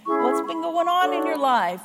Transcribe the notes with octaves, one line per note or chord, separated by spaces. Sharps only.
C#4 E4 G#4 C#6
B5
C#6
B5
C#6
B5
C#6
D4 F#4 A4 C#5 D6
C#6
B5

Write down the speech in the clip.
What's been going on in your life?